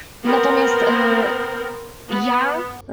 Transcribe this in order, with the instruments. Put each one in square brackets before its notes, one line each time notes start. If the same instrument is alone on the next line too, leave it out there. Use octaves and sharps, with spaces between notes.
[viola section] B3 C4 A#4
B3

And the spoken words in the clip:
Natomiast ja